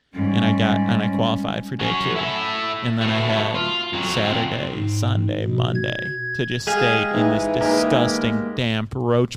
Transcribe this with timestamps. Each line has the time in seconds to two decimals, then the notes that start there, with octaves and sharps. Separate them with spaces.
0.13 G#2 G3 C#4
1.79 F#3 C#4
2.16 E4 A4
3.01 B2 A3
3.55 F4
3.93 F2 F#3
4.25 C#2 C4
4.74 G#2
5.44 B2
5.75 G#6
6.67 G#3 G4 G#4 F5
7.13 G#2 E3 B3
7.61 G#3 A#3 D#4 G4 G#4 B4